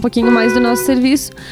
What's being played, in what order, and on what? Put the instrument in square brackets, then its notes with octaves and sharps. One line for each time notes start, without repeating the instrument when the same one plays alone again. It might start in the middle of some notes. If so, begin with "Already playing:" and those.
[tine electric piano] F#4 [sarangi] B4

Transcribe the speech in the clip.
pouquinho mais do nosso serviço,